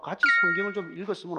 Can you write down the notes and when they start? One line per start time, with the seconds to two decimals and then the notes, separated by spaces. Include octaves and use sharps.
0.23 F6
0.26 C#7
0.29 A#6